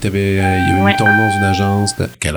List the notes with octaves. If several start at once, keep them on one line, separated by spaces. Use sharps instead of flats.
G5
G6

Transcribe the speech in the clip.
t'avaient, euh, avaient Ouais. mis ton nom dans une agence de quel